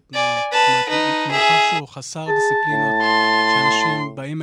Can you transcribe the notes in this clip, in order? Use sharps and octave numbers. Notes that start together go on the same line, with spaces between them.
D5 G#5
B4 A5
D#4 B4
G#4 E5
G#4 A5
A2
C6